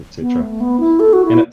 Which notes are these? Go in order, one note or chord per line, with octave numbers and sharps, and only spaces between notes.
B3
A3
B3
E4
A4
F#4
E4